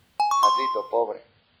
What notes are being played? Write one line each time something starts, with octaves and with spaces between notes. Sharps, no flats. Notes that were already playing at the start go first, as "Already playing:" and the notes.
G#5
C#6
C6